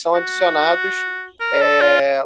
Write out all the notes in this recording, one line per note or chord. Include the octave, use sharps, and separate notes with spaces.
F#4
A#4
A4
F4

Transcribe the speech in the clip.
são adicionados é,